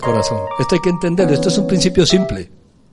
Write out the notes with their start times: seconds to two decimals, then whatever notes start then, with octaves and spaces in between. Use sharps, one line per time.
0.02 A#4 C#5 D#5 A#5 C6
0.47 A#5 D6
1.19 D#3 E3 B3 C#4 C#5
2.10 G4 E5